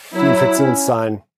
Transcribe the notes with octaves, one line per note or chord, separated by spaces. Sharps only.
F#3 E4
C#4